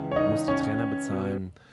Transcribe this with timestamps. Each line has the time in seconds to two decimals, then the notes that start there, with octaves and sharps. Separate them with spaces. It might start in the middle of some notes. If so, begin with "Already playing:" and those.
Already playing: C#2 C#3 E3
0.12 C#5
0.16 D#4 D#5
0.48 C#4 C#5
1.12 B2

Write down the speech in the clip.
muss die Trainer bezahlen.